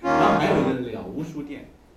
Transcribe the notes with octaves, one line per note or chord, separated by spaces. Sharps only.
D#2 D#3 A#3 C#4 F4
G2 D#3 G3